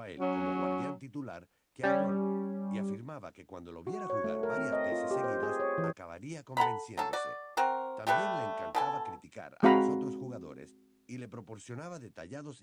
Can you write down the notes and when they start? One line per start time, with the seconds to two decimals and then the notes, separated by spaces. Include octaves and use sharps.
0.18 F#3 C#4
1.83 G3 C#4
3.87 F#4
4.10 C#5
4.24 A3
4.43 A#4
4.57 C4
4.72 D#5
4.92 F4
5.11 G4
5.24 C5
5.43 G#4
5.60 C#5
5.78 E3
6.57 A4 F#5 A#5 B5
6.98 F#3 A4
7.13 F#4 D5
7.57 C4 F#4 A#4
8.07 G3 A3 G4 B4
8.75 B2 A4 G#5
9.63 G#3 C4 F#4 F5 A#5 B5